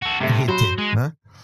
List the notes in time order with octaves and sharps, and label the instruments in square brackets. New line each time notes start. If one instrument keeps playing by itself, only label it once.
[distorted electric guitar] F#4 A4
[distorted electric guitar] G2 [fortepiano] C3 A3
[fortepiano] F#3 B5 [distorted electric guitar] C5
[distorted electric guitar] G#3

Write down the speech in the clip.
hätte, ne?